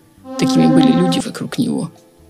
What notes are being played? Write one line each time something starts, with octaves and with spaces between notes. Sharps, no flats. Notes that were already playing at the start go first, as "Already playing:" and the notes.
C4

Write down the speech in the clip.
Такими были люди вокруг него–